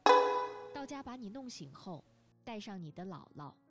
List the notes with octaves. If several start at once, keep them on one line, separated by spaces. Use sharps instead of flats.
G#4 B4